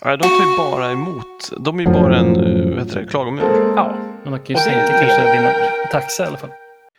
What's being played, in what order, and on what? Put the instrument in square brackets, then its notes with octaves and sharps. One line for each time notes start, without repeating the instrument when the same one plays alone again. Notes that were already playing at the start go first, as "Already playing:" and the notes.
[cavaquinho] F#4
[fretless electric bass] F#2 A2 F3 F#3
[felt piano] G#3 A#3 C4 A4
[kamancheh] A#4 G5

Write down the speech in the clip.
Nej, de tar ju bara emot. De är ju bara en, eh, vad heter det, klagomur. Ja, Men man kan ju Och det sänka kanske din taxa i alla fall.